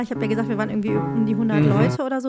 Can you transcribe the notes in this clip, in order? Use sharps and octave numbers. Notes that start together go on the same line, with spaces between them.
C#3
C#3
E3
C#3
B2
C#3
B2